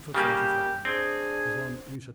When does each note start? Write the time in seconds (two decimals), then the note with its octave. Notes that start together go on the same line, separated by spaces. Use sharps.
0.14 C#3 G3 A#3 G4
0.85 C4 D4 G#4